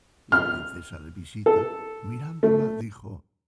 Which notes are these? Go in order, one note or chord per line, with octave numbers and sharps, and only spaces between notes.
F6
A4
A3